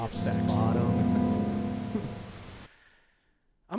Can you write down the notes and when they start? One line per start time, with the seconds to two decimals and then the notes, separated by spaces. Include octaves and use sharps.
0.12 F#2 A2 C#3 F3 G#3 B3